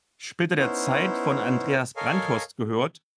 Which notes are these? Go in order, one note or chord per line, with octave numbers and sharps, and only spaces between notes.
B3 C#4 D#4 E4 C5
A4 A#4 C#5 D#5 F5 G#5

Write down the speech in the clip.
später der Zeit von Andreas Brandhorst gehört